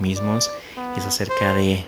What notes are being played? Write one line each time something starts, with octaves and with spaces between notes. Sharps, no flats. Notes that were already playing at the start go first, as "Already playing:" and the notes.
D5
B3
C5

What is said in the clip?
mismos, es acerca de